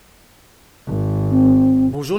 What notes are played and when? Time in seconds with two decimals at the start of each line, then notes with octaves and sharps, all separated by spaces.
0.87 G#1
1.30 C4